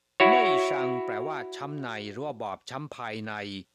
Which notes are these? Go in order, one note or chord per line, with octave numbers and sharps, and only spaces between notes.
E4 F#4 C#5